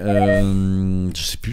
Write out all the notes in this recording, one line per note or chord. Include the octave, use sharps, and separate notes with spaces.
F5
D#5
F#5
D#5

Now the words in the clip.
Euh, Je sais plus.